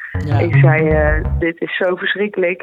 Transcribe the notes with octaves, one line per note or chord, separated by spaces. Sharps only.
F#2
A2
C#3
E3
D2
G#1
C#2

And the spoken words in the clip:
Ja. Ik zei, uh, dit is zo verschrikkelijk.